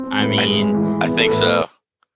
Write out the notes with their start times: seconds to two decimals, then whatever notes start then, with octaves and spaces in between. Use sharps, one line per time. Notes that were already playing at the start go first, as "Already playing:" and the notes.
Already playing: C4
0.19 A2 B4
0.46 G#3
0.74 E3
1.01 B3
1.19 A4
1.28 A2 B4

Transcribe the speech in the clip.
I mean, I, I think so.